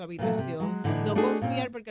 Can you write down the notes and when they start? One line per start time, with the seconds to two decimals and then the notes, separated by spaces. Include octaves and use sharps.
0.18 A#2 C#3 F#3 A3
0.38 C3
0.60 F#3 G#3
0.84 A2 D3 E3 G#3 D4 D#4
1.15 A3 D4 D#4 F#4 G#4
1.41 A#2 C4 C#4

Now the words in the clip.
habitación. No confiar porque